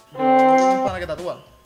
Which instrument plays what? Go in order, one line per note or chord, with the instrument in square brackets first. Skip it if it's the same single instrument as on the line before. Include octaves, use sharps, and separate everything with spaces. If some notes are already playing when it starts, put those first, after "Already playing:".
[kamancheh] C4